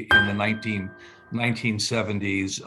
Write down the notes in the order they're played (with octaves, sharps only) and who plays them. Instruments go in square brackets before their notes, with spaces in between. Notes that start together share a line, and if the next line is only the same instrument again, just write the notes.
[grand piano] G6